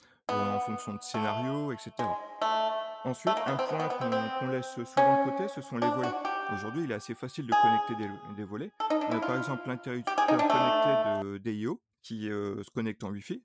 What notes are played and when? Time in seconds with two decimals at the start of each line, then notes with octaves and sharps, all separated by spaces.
0.29 B3
1.14 A3
1.99 G#3
2.42 A3
3.27 A3
3.37 A#3
3.48 B3
3.59 C4
3.69 B3
3.80 B3
3.90 B3
4.01 C4
4.12 C4
4.97 C#4
5.82 D4
6.03 F#4
6.25 G4
7.52 G#4
8.80 A4
8.90 D#4
9.01 D4
9.11 E4
9.22 F4
10.07 G4
10.18 G#4
10.28 D#4
10.39 D4
10.50 A3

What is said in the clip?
en fonction de scénarios, etc. Ensuite, un point qu'on laisse souvent de côté, ce sont les volets. Aujourd'hui, il est assez facile de connecter des, volets. On a par exemple l'interrupteur connecté de DIO qui euh, se connecte en Wi-Fi.